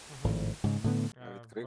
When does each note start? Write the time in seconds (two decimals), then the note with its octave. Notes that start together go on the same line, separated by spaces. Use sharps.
0.24 G#1 A2 F3
0.64 G#2 C#3
0.84 A2 D3 B3